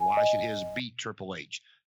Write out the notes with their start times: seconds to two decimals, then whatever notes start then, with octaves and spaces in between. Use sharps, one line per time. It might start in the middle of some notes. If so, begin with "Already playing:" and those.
Already playing: G#5
0.17 D#5